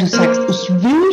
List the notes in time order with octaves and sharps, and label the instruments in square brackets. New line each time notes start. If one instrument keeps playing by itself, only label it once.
[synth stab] A#3 [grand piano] C5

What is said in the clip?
du sagst, ich will